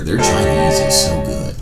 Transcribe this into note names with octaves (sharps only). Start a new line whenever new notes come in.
C#2 G2 F3 G4 A4 C#5 D#5 A5